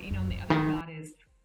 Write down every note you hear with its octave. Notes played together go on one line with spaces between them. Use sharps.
F#2
G2
D#3